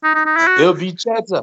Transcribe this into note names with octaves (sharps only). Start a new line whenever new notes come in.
D#4
D#4
D#4
E4
F#4